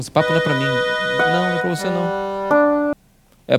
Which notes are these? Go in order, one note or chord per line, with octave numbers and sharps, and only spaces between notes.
B4 D#5
F#5
G3
D4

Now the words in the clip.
esse papo não é para mim. Não, não é para você, não. É